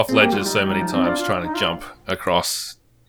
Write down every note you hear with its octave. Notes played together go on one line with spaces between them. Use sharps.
C4 G#4
A#3 G4
G3 F4
G3 D#4
G3
G3
F3
C4
D#4
D4 F4
F4
D#4
F4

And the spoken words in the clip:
off ledges so many times trying to jump across